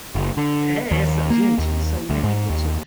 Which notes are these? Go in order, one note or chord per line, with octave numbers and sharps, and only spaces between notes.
F#1
D3
D#2
A#3
D#2
D2
G#2
D#2